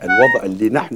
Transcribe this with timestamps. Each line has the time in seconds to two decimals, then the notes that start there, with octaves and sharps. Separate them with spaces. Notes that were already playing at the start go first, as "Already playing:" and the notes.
0.09 F#5
0.23 A#5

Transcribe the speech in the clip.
الوضع اللي نحن